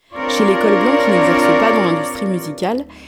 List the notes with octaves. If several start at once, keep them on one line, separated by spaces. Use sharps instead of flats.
C4 D4 F4 A#4 C#5 D5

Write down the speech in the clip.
Chez l'école blanc qui n'exerce pas dans l'industrie musicale,